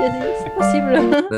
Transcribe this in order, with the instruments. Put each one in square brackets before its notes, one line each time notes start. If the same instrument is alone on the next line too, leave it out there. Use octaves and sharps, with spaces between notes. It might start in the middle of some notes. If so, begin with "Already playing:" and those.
Already playing: [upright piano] F5 A5
[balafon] A4 D5
[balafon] G3 [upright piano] D5 F5
[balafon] A#3 F4 A#4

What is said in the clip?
c'est possible.